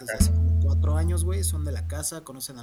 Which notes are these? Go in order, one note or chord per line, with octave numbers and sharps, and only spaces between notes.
E2 A3